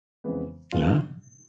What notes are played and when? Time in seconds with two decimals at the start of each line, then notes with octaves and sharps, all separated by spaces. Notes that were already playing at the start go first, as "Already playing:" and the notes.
0.24 F2 C#3 E3 G#3 B3
0.72 F2 C#3 E3 G#3 B3 F4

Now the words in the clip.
Ya.